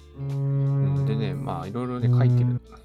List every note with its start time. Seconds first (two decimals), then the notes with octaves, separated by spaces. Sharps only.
0.17 C#3
1.98 B2